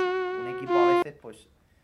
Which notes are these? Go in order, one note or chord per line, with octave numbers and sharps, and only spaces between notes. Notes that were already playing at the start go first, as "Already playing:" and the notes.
Already playing: F#4
F4